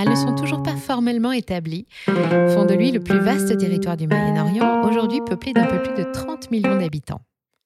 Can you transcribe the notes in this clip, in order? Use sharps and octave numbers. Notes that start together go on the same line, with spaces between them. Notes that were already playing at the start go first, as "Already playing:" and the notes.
C#3
G3
F3
E3
F3
G3
G#3
A#3
A#3
C4
C4